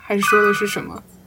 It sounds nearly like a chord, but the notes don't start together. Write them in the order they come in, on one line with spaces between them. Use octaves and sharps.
D6 D#7 F#6 B6 D#6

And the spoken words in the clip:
还是说的是什么？